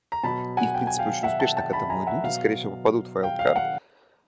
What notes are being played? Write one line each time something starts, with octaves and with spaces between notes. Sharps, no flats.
A#5
B2 F#3 A5 B5
F#5 G#5
G5
G#5
F5 G5
E5 F#5
G5 A5
G5 A5
A5 B5
G#5 A#5
E5 F#5
B2 F#3 F5
F5 G5
F5
F#5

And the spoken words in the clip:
И, в принципе, очень успешно к этому идут. И, скорее всего, попадут в wildcard.